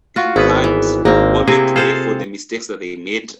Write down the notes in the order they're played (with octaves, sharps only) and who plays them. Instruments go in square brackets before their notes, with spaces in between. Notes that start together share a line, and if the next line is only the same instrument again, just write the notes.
[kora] F4 F#4
[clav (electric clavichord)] G#1 B3 B4 [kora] E4
[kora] E3
[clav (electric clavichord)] G#1 [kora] A#3 C4
[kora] C3 C4 E4 [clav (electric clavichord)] G#4 G#5
[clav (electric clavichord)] F4 G#4 [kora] A4 C5 F5